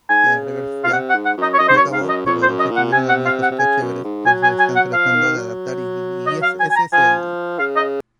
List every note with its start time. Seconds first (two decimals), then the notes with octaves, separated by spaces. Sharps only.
0.09 G#2 G#5
0.26 C#3
0.84 A#2 F5
0.92 C3 F#5
1.10 F#5
1.15 G#2
1.26 F#5
1.37 F#2 D#5
1.54 C#5
1.59 F#2 D#5
1.68 G#2 C5
1.77 C#5
1.80 F#2
1.90 G#2 F5
2.01 F#2
2.09 D#5
2.26 F2 C#5
2.42 C5
2.48 F#2
2.60 D#5
2.70 A#2
2.76 F#5
2.92 C3 G#5
3.09 F#5
3.26 F5
3.43 F#5
3.51 C3
3.59 C#3 G#5
3.82 F#2
4.04 G#2
4.26 F#3 G#5
4.43 G#5
4.59 G#5
4.76 F#5
4.93 F3 F5
5.15 D#3
5.37 F#3
6.27 D#5
6.43 F5
6.60 G#5
6.71 G#5
6.76 A#5
6.93 F3 G#5
7.59 C#3 F5
7.76 D#5